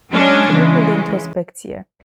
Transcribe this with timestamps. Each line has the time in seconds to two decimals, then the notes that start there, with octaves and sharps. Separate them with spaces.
0.11 F#3 G#3 C#4 D4
0.49 C#3 E3 G#3